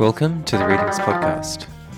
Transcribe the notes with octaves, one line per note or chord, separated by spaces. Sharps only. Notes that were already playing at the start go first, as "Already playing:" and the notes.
Already playing: F3
G3
G#3
G3
G#3
G3
G3
F3
D#3